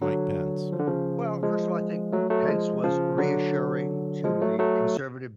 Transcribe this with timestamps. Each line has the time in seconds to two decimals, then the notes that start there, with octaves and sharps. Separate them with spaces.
0.02 D3 F#3
0.72 F3
0.79 D3
0.87 C#3 F3
1.43 F3 G#3
2.12 F#3 A3
2.30 F#3 A3
2.48 F3 G#3
2.83 C#3 F3
3.18 D3 F#3
4.24 F3 G#3
4.41 F#3 A3
4.59 F#3 A3